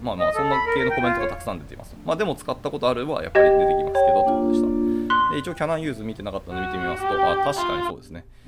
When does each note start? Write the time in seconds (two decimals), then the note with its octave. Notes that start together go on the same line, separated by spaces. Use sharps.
0.19 D#5
0.35 A4
0.52 B5
0.66 A#4
0.78 A#4
0.90 G5
1.03 F4
1.19 C#5
3.35 G4 D#5 G5 G#6
3.95 C#5 G5
4.25 A#3 D4 F4
5.10 C6 F#6
6.52 F#4
7.01 G4
7.57 F4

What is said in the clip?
まあまあ、そんな系のコメントがたくさん出ています。まあでも使ったことあるはやっぱり出てきますけどってことでした。で、一応 Canon Use 見てなかったので見てみますと、あ、確かにそうですね。